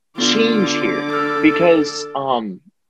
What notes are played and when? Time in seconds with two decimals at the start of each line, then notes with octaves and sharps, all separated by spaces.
0.18 D3 B3 F4 D6
1.10 A4 E6 F6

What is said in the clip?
change here because um